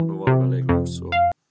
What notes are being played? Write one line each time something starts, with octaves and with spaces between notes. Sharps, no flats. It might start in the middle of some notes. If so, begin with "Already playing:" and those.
Already playing: E3
C3
F2
F5